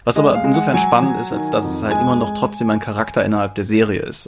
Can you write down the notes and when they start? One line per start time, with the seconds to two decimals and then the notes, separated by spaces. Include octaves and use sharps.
0.16 G#3 D#5
0.35 F5
0.44 G#3
0.54 F#5
0.74 F#3 G#5
1.02 F#3
1.32 D#3
1.62 F2
1.90 G#3 G#5
2.20 G#3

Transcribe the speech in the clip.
Was aber insofern spannend ist, als dass es halt immer noch trotzdem ein Charakter innerhalb der Serie ist.